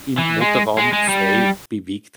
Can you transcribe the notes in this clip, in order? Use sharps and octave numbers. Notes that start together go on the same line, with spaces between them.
E3
G#3
G#3
G#3
G3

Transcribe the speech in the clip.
im Motorraum frei bewegt